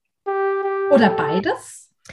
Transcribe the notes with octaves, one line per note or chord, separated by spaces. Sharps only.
G4
G4
A4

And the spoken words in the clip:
oder beides?